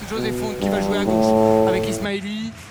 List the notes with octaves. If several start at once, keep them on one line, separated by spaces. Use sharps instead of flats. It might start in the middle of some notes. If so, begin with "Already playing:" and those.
B2
G2
A2